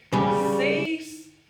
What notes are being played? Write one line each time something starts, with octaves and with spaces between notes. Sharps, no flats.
C#3 G3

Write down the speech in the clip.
Seis